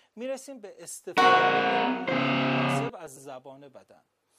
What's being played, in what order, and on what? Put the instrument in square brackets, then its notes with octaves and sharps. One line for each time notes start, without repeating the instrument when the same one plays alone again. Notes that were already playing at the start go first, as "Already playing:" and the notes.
[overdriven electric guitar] C4 A#4 [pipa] F#4
[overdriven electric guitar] C#3 C5